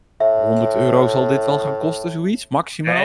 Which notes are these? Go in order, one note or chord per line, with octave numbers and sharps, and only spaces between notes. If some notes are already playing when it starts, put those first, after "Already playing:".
A2 E5